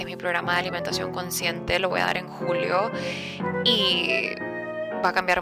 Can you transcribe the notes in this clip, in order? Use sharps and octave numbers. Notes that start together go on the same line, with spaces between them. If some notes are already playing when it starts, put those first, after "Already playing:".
Already playing: C3 F3 A3
E2 B2 G#3 C#4 G5
F#5
E5
D5
E2 B2 F#3 C#5
C#3 F3 A3
D3 F#3 A3 D4
C3 D#3 F#3 A#3 D#4 C5
F#2 C#3 F3 A3 D4
F#2 D#3 F#3 A#3 B4
B4
B4
C5
F#3 B3 E4 G#4 B4
E5
D#5
A#2 F3 A#3 D#4 G#4
A3 C#4 F#4 A#4